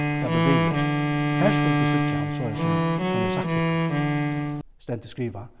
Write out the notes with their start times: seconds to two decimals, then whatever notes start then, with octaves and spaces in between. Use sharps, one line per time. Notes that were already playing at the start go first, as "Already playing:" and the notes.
Already playing: D3
0.29 E3
0.75 D3
2.56 E3
3.02 F#3
3.48 E3
3.93 D3